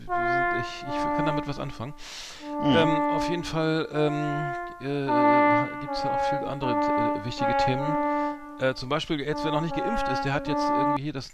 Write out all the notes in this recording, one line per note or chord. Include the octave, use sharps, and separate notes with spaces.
F4
D4
D4
F4
D4
C#4
D4
C#4
D4
D4
C#4
D4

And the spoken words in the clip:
sind, ich, ich kann damit was anfangen. Mhm. Ähm, auf jeden Fall ähm, äh, gibt es ja auch viele andere äh, wichtige Themen. Äh, zum Beispiel, jetzt wer noch nicht geimpft ist, der hat jetzt irgendwie hier das